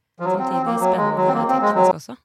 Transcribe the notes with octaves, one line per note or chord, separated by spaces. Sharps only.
F3
F#3
C4
C4
A#3
F#3
G#3
F#3
C4
A#3
C4
G#3
F#3